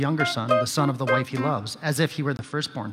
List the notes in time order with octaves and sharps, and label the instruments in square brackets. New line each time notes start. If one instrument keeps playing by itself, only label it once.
[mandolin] F4
C5 D#5
F4
C5 D#5
C4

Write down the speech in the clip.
younger son, the son of the wife he loves, as if he were the firstborn